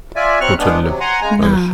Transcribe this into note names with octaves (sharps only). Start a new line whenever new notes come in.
F4 D5 E5 G#5
F#3 C4 C#6 F6 F#6
G#3 B3 D4
C3 F#3
F#5 G#5 A#5 C6
C#3 G#3 G#5 A#5